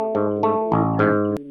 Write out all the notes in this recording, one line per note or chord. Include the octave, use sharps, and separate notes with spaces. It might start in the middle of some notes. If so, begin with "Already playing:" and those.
Already playing: A3
G#2
A3
A1
G#2